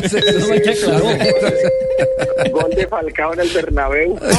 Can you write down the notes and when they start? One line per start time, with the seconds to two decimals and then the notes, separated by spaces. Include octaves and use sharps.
0.22 G#4
1.25 C5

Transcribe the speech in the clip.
No me que aclaró. gol de Falcao en el Bernabéu.